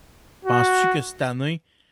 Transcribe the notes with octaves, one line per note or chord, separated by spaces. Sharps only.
F#4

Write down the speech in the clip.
penses-tu que cette année,